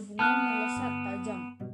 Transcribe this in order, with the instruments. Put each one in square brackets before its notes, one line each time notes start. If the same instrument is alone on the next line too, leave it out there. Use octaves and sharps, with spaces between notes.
[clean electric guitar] B3 [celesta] A5 F6 F#6